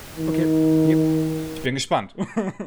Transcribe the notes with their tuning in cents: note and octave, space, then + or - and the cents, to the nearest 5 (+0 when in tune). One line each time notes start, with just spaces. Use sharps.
D#3 +30